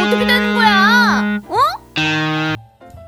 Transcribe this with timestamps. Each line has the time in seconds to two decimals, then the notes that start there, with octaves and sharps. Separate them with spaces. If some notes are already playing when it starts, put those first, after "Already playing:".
Already playing: G#3
1.97 D#3